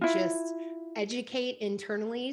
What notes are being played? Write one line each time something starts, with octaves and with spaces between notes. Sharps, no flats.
E4 F4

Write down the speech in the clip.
just educate internally.